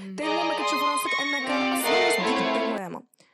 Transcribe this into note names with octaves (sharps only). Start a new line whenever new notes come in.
G#4 D5 D#5 A#5
C6 D#6
C#6 A#6
C4 F4 G4 D5
A3 A#4 D#5 F#5 A6 C7
A3 C4 E4 F4 C#5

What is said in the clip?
tellement ما كتشوف راسك أنك راه أصلا وسط ديك الدوامة.